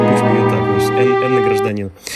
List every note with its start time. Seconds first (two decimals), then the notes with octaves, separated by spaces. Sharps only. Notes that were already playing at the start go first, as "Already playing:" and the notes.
Already playing: A#2 G#3 B3 D#4 G#4
0.24 G4